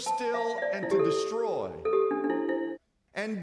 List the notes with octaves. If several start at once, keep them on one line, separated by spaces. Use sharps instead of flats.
A5
E5
E5
D5
E4
G4
A4
A4
G4
D4
D4
E4
E4